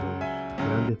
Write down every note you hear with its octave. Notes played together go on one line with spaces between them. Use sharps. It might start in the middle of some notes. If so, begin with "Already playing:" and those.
Already playing: C#2 C#3 F#3 F#5
E5 G#5
C#2 C#3 F#3